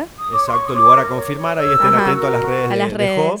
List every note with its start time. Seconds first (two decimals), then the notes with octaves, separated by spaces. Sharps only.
0.20 D#6
0.32 C#5 D6
0.47 C6
0.52 C#5 C#6
0.66 D#6
0.74 C#5 D6
0.95 A#4
1.15 C#5
1.36 C#5
1.57 C#5 E6
1.79 A#4
1.99 F#4
2.20 A#4
2.41 F#4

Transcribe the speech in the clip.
mayo, exacto, lugar a confirmar. Ahí estén Ajá, atentos a las redes a de, las de